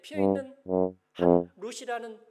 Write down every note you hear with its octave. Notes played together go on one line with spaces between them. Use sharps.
G2
F#2
F2